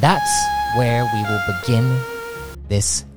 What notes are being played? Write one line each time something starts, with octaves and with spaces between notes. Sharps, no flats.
G#5
G#5
F5
A#4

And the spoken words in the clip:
that's where we will begin this